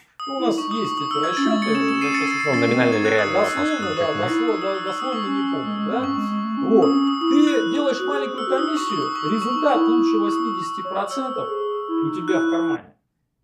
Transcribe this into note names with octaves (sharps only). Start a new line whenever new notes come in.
D#6
E4
D#4 C#6
D#6
C#6
D#6
E6
G#6
C#4 A6
A3
G#3
A6 C#7
A3
C#4 C#7 E7
C#7 E7
C7 D#7
A6 C#7
C7 D#7
C7
C#4 A6
A3
C4
D#4 G#6
F#6
D#4
D#6
D#6
E6
G#6
F#6
D#6
C#6
D#4
E4
D#4 D#6
D#6
E6
E6
D#6
C#6
C#4
G#3
G#3
C4
C#4 C#6
G#3
G#3
A3
C#4
C4
C#4 D#6
D#6
E4 D#6
F#6
F#4
G#4
C5
A4 E6
F#4
E4 D#6
D#4
C#6
D#6
D#6
C#6
D#6
C#6
D#4
E4
D#6
C#5
C#5 E6
C5
A4
G#4
E4
D#4
E4 F#6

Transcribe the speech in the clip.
Ну, у нас есть эти расчеты. Я сейчас ну, номинально или реально? Дословно, вопрос, да, дословно, дословно не помню. Да? Вот. Ты делаешь маленькую комиссию, результат лучше 80% у тебя в кармане.